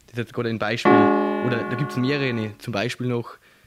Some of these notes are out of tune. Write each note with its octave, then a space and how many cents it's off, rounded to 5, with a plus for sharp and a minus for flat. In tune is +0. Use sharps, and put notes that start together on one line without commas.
G#3 +0 D4 -40 F#4 -30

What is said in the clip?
Das ist jetzt gerade ein Beispiel. Oder da gibt es mehrere. Zum Beispiel noch